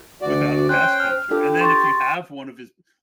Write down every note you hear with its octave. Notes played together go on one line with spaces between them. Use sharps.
D2 F#4 D5
C#4 C5 G5 F#6
F6
D4 F4 G4 A4
C6 C#6 A6